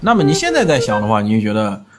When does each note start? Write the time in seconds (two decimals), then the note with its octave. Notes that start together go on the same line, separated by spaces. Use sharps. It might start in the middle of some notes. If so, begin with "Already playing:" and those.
0.16 G4
0.46 A#4
0.76 A#4
0.87 C5